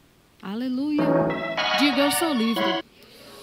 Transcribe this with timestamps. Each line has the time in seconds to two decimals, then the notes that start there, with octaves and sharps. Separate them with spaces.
0.99 E3 F#3 A3 C#4 D#4
1.30 E5
1.57 D#5 F#5 G#5 B5 C#6 F6
1.93 D5 F#5 A#5
2.35 C#6
2.56 E4 C#5 F#5 B5 C6